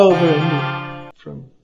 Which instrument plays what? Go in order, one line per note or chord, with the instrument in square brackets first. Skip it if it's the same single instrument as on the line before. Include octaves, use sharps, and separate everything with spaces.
[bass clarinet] C#3 [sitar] F3 [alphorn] D4 [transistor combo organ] G4 F5 A5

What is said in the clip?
over India, from